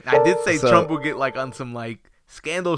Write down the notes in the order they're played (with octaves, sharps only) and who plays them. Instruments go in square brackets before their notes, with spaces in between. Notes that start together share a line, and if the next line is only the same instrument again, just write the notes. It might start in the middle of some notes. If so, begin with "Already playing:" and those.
[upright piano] A4 A#4 D5 A5